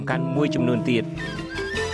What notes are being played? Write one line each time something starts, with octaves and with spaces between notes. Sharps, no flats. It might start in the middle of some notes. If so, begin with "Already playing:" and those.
Already playing: C#3
E3 E4
E3 D#4
D#4
E3 E4
C#3
G#3